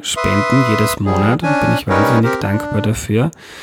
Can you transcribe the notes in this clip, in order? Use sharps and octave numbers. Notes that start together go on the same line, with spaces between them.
B4 E5 C6 D#6
F3 G3 G#4
C#4 D4 G#5
G3 C#4 D#4 A#4 B4 C#5
C4 G4 A#4
D4